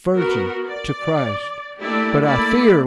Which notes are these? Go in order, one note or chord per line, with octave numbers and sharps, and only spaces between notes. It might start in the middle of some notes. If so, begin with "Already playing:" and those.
B3 F#4 A#4
D5
A3 A#3 D4 E4 G4 D5
A3 A#3 E4 D5 B5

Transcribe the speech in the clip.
virgin to Christ. But I fear,